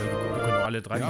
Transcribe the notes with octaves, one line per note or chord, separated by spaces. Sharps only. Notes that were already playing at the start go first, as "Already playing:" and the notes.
Already playing: D#3 A3 D4 F4 C5 D#5
D5 F5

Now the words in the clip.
also, aber, wir, wir können auch alle drei Ja.